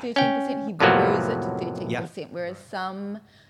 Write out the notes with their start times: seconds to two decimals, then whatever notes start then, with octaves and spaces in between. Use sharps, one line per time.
0.16 C#4 G5
0.80 F2 A2 C3 F#3 A#3 B3